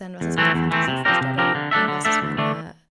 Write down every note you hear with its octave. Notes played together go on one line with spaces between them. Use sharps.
E2
E3 A3 C4
E2
E3 A3 C4
C3
F3 C4 G4 A#4
C3
F3 C4 G4 A#4
D3
A3 D4 A4 E5
D3
A3 D4 A4 E5
D2
D3 A3 D4